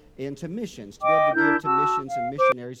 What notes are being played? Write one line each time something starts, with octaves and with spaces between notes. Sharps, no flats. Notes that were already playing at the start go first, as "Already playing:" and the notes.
D#5 G5 D6
D4 E4 A#4 G6
F#4 A5 E6
F5
C5 D6